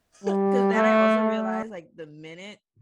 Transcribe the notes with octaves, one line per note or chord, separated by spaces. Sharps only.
G3
A3
A3